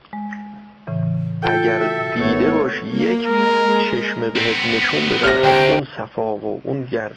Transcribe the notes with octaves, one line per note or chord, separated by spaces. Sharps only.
G#3
A2 C#3 E3
F4 A4 F#5 G5
F#4 E5
G#1 A3 B3 C#5
A#3
G#3 A#4
B3 C4
C3 F6 A#6
D2 G5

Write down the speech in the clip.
اگر دیده باشی یک چشمه بهت نشون بدن از اون صفا و اون